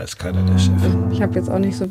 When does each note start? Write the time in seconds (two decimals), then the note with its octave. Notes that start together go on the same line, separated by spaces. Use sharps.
0.24 F#2
0.52 B2
0.82 A2
1.03 A2